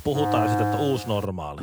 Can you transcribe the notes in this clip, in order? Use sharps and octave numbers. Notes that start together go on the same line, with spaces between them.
G#2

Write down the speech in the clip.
Puhutaan sitä, että uusi normaali.